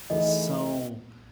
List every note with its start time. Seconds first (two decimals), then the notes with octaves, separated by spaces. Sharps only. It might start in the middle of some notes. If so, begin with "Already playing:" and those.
0.10 E3 A3 D#4 G#4 D#5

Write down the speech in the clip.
são